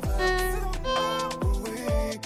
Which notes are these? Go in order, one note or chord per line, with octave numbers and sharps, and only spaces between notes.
F#4
C5
D5